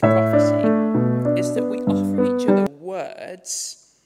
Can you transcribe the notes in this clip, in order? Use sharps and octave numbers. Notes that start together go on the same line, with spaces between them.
A2 C#5 E5
D4
A3
B2
D4
B3
G2
B3
G3